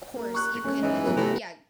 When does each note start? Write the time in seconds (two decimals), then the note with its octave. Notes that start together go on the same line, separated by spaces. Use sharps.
0.16 A#3
0.34 C#6 F#6
0.64 A3 C#4
0.83 G#2 E3 D#5
1.04 G2 F#3 B3
1.16 A2 C3